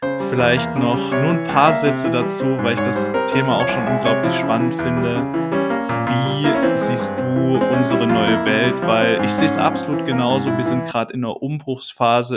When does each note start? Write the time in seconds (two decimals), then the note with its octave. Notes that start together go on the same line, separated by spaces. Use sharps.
0.02 C#3 C5
0.20 G3
0.38 E2
0.57 A#3
0.76 C#3
0.94 G3
1.11 C3 C#5
1.30 E3
1.49 C#2
1.67 A#3 E5
1.86 C3
2.04 E3
2.22 G3
2.40 C4
2.59 G#2
2.77 G#2 C#5
2.95 G3 C5
3.14 C4 A#4
3.32 C3 A#4
3.50 F3
3.60 C#5
3.69 C2
3.87 G#3 E5
4.05 C3 C#5
4.23 F3 E4
4.42 C#3
4.60 E3
4.79 E2
4.97 G3
5.15 C#3
5.34 E3
5.52 G3 C#4
5.70 A#3
5.89 A#2
6.07 A#2
6.25 G3
6.44 A#3 E4
6.55 C#4
6.62 E3 C4
6.81 G#3
6.99 G2
7.18 C4
7.36 E3
7.54 G#3
7.61 C4
7.72 C3 C#4
7.90 G3 E4
8.09 F2 F4
8.27 A#3 E4
8.46 C3
8.64 G3
8.82 F3
9.01 C4
9.19 G#2
9.38 G#2 C#4
9.56 F3
9.74 C4
9.92 E3
10.11 A#3
10.30 G#2
10.47 G#2 E4
10.66 E3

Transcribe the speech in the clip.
vielleicht noch nur ein paar Sätze dazu, weil ich das Thema auch schon unglaublich spannend finde. Wie siehst du unsere neue Welt? Weil ich sehe es absolut genauso. Wir sind gerade in einer Umbruchsphase.